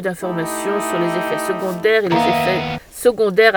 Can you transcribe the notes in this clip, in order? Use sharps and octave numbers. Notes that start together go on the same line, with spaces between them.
A3 D#4 E4 G4 D#5
D#2 A#3 B3 D#5 E5 A#5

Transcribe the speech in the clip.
d'informations sur les effets secondaires et les effets secondaires